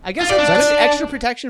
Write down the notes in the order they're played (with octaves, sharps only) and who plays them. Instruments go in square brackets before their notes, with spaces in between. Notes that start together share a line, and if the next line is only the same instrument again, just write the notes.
[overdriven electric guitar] F4
D5
D4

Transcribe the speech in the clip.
I guess it's That's- good extra protection